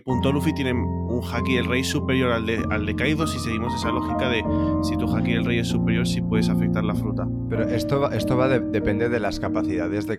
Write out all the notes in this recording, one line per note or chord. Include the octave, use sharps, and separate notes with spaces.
F2 C3 G3 A#5
F2 C3 G3
F2 C3 G3 C6
F2 C3 G3
F1 D#2 D#3 A3 D#4 D6
F1 D#2 D#3 A3 D#4 D#6
D6
D6
A#5
F1 D#2 D#3 A3 D#4 C6
F5
D#5
F1 D#2 D#3 A3 D#4 D5
A#1 A#2 F3 C4
A#1 A#2 F3 C4
A#1 A#2 F3 C4
A#1 A#2 F3 C4
G2 D#3 A#3 D#4 D5
G2 D#3 A#3 D#4 D5
G2 D#3 A#3 D#4 A#4
G2 D#3 A#3 D#4